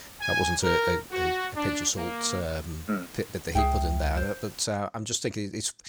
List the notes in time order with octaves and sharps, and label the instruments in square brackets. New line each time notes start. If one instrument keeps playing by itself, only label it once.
[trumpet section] G#5
A#4
F#4
D4
A#3
[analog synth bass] C#2 [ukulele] G#4 E5 G5
[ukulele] C5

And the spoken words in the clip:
that wasn't a, a, a, pinch of salt um, mm. that he put in there. But uh, I'm just thinking it's